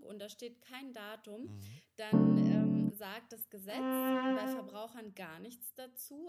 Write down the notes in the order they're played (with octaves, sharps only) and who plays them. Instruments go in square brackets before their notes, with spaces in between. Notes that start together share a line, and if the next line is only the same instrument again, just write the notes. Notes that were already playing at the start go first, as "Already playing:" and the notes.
[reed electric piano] C#3 F#3 A3 C4 D4
[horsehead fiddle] C4